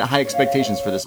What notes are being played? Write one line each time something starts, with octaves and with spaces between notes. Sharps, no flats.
C#5
F5
C5
E5
C#5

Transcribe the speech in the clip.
high expectations for this